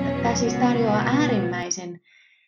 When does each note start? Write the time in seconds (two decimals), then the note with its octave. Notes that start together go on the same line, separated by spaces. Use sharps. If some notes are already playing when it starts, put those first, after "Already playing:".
Already playing: E2 B2 F#3 C#4
0.47 C#2 B2 B3 F#4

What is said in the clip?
tämä siis tarjoaa äärimmäisen